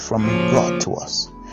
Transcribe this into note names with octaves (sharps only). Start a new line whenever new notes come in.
C#3 F3 A#3